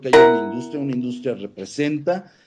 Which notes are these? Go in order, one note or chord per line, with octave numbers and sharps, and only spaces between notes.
E4 A#4 F#5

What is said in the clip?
que haya una industria. Una industria representa